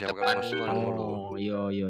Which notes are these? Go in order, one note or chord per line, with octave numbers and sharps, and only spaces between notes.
B4 F#5 G5 F6 G#6 D#7
D#4 G4 F#6 G6 C#7 G7
G4 G5
C5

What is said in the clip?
Mempersiapkan depan depan. mau. Oh, iya iya